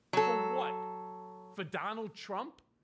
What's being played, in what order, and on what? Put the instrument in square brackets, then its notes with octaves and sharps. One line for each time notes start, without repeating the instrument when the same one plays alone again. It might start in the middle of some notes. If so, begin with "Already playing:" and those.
[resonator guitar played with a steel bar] F#3 A4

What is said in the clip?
For what? For Donald Trump?